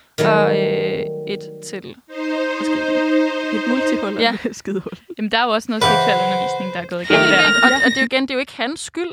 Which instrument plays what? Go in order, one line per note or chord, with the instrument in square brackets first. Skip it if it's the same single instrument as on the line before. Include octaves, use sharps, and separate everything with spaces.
[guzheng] D#3 F#3 G3 A3
[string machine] D#4 C5
[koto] C#3 E3 G4 [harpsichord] B4 [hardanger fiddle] C5 [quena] F#5
[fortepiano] D#3 A3 [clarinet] F6 [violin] A#6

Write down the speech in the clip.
og øh, et til at skide med. Et multihul og Ja. et skidehul. Jamen, der er jo også noget seksuel undervisning, der er gået galt Helt der. vildt. Og, Ja. og det er jo igen, det er jo ikke hans skyld.